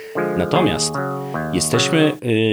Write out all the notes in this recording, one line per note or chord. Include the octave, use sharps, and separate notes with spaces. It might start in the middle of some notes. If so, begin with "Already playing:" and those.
Already playing: A4
D3 F3 G#3
D#2 G#4
C#3 F#3
D#2
C#3 F#3